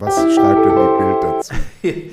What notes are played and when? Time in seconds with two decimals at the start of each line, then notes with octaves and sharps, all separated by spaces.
0.07 G4
0.17 E4
0.37 G4
0.56 A4
0.69 A4
0.77 C5
0.96 A4